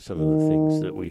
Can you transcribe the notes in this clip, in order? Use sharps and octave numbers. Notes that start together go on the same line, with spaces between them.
D#3